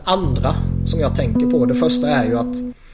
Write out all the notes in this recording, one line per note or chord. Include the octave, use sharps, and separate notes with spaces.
F1
B3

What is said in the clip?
andra som jag tänker på. Det första är ju att.